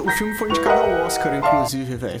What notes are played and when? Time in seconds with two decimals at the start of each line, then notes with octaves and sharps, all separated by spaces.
0.06 A#5 G6 A#6 B6
0.50 E4 B4 C#6 F7
0.65 G4 A#4 B4 D#5 E5 F#5
1.42 D5 E5 F5 A5 C6